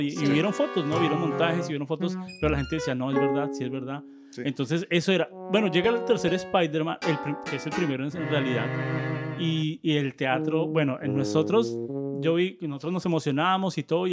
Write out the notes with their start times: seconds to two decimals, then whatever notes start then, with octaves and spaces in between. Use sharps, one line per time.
0.17 B3 G4 C#5
0.92 C#3 F#3 G#4 G5 C#6 D6
1.29 F3 C5
1.99 F#3
2.27 D#7
2.42 D2
2.56 F6
2.77 B4
3.13 C#4 G#4
5.31 F#3
5.84 A#4
6.28 C#5
7.02 B3 C#4 D4 G4 G5
7.46 B3 E4 A#4
7.71 G#3 D#4 F#4 B4 F#5
8.13 C3 D#3
10.32 D#3
11.03 G#2
11.53 A#2
11.88 C#3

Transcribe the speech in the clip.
Y, y vieron fotos, ¿no? Vieron montajes y vieron fotos, pero la gente decía, no, es verdad, sí es verdad. Sí. Entonces, eso era. Bueno, llega el tercer Spider-Man, que es el primero en, en realidad, y, y el teatro, bueno, en nosotros, yo vi, nosotros nos emocionábamos y todo, y